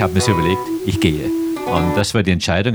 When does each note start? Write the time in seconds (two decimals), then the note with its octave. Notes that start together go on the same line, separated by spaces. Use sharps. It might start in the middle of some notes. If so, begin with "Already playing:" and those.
Already playing: F#4
0.19 B2 B3
0.66 E4
0.78 F#4
0.93 E4
1.07 F#4
1.21 E4
1.56 D4 F#4
1.67 B3
1.76 D3 D4